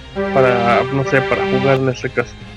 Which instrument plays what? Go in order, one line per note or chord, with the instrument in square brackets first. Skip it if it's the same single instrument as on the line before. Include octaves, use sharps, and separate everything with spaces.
[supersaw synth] G3 G4
G3 G4
G3 G4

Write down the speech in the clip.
para no sé, para jugar en este caso.